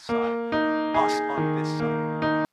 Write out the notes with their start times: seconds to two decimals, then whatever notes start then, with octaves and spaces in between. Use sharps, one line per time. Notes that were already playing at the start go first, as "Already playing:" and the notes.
0.09 A#3
0.52 D#4
0.94 G#4
1.38 D#3
1.80 A#3
2.22 D#4